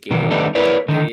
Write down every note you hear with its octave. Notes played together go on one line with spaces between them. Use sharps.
B2 D#3 E3 G3
D#3 G3 A3 B3 D4 D#4
E4 A#4 B4 C#5 D5
D3 D#3 D#4